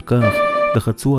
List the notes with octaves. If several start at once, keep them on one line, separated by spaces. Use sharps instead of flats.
D5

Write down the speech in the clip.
כך לחצו